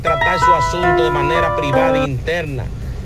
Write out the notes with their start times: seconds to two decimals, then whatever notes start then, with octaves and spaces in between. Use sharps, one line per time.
0.07 E5
0.21 A#5
0.42 B4
0.83 F4
1.35 D5
1.73 C4